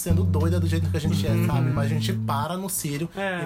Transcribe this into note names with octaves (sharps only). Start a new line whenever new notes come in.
F#2
G2
A2
B2
A2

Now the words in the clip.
sendo doida do jeito que a gente é, sabe? Mas a gente para no Sírio É.